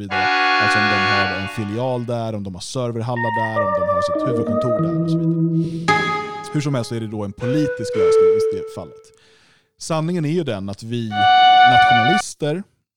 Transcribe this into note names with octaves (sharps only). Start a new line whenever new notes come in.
D4 F#4 B4 F5 G#5 C#6
A#5
D5
D#4
A#3
D#5
E3
G#4
B4
A4
D5 F#5